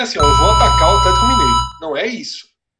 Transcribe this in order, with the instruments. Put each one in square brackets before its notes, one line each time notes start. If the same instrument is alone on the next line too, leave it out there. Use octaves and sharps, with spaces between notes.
[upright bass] B1 A2 [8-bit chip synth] B5 E6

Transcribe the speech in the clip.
assim, ó, eu vou atacar o Atlético Mineiro. Não é isso.